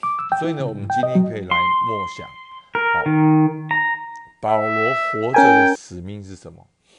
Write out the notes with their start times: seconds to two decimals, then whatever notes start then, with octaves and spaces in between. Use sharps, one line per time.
0.03 D6
0.19 E6
0.32 G5
0.44 E4
0.60 C#3
0.72 G#2
0.90 G5
1.03 D#5
1.15 F#3
1.51 C6
2.75 A#4
3.06 D#3
3.71 A#5
4.49 E5
5.34 C#4 A#4 G5 G#5